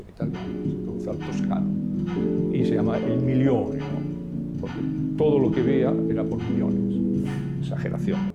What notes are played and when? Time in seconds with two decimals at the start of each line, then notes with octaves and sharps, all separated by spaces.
0.22 F#3
0.43 A#3 D4 F4 G#4
0.65 F#3
0.87 A#3 D4 F4 G#4
1.08 D#3
1.30 G3 B3
1.51 D#3
1.73 G3 B3
1.94 F3
2.16 A3 D4 G4
2.38 F3
2.59 A3 D4 G4
2.81 A3
3.03 C4 D#4 G#4 C#5
3.25 A3
3.46 C4 D#4 G#4 C#5
3.67 D3
3.89 F3 A#3 D4
4.11 D3
4.33 F3 A#3 D4
4.54 C3
4.75 D#3 G#3 C4 D#4
4.97 C3
5.19 D#3 G#3 C4 D#4
5.41 E3
5.63 A3 C#4
5.84 E3
6.05 A3 C#4
6.27 A#2
6.49 G3 B3 E4 G#4
6.70 A#2
6.92 G3 B3 E4 G#4
7.13 C#3
7.35 F3 A#3
7.57 C#3
7.78 F3 A#3
8.00 G3